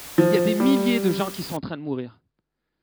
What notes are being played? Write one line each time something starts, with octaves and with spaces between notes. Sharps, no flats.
F3
G3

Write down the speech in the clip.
Il y a des milliers de gens qui sont en train de mourir.